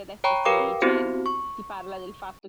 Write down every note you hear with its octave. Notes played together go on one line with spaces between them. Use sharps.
C#5 G5 A#5 B5 C#6
G4 A#4 B4 F5 G5 D6
B3 C4 E4 F#4 G4 C5
C#6